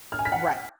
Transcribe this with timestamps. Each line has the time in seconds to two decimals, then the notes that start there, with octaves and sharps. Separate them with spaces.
0.12 F6
0.19 G#5
0.25 B6
0.32 F#5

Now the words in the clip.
right.